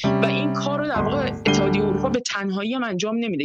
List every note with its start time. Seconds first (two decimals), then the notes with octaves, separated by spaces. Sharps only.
0.04 C3 G3 C#4
0.94 D1 G1 C6
1.45 D1 D3 G3 C7 D#7 G7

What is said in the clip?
و این کار رو در واقع اتحادیه اروپا به تنهایی هم انجام نمیده.